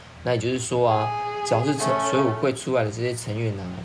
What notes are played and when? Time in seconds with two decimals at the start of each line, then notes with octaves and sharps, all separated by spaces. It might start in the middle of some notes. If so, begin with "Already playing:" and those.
0.87 G#4
1.78 A3 C#4